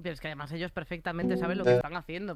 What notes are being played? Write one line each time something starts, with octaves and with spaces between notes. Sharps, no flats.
F#3 B3
B2